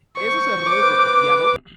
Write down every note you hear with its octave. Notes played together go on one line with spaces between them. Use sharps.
C5 C#6
C5 D6
B4
B4
B4